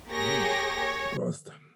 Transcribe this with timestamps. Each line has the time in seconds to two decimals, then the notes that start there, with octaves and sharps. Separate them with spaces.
0.10 A#3 G4 G#4 C#5 A#6
0.78 C#5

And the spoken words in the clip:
Hm. Prost.